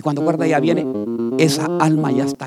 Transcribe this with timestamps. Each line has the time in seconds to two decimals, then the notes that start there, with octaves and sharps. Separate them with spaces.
0.19 D#3
0.38 C#3
0.56 C3
0.66 A#2
0.74 D#3
0.83 C3
0.94 G#2
1.06 A#2
1.18 A#2
1.31 C3
1.43 C#3
1.56 D#3
1.68 F3
1.80 D#3
1.97 D#3
2.05 C#3